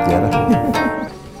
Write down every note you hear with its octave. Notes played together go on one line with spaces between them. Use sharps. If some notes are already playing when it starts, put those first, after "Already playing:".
Already playing: F3 A#3 D4
D3
G3 A#3
A#2
A3 C4 D#4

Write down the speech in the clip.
Ja da.